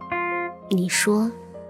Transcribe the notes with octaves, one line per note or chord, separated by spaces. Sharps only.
F4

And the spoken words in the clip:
：“你说，